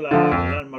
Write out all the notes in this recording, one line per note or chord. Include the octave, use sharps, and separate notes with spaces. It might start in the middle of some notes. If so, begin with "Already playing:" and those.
D3 F3
F2